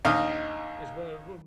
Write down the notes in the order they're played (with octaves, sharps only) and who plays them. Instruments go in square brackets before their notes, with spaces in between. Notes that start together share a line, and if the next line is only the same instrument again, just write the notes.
[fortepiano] A#1 D#2 D#4 D#5 F5